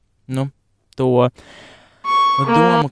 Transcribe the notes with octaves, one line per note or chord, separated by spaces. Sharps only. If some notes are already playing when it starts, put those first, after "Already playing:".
C#6
A#3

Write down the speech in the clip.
nu, to domu,